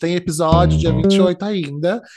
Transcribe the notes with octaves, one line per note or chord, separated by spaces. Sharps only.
D#2
B1
G3